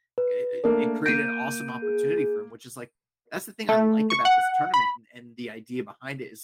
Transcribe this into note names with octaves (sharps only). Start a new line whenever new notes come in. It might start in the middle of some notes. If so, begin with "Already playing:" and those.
B4
A3 A#3 D4 A#4
A#3 G6 D7 D#7
G#4
A3
C#6
F#5
B5